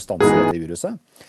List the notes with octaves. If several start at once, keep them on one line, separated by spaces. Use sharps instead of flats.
G#2 E3 G#3 B3 D#4 G#4